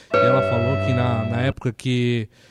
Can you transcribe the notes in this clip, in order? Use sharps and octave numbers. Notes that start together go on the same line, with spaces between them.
G2 B4 C#5 E5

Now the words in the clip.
e ela falou que na, na época que,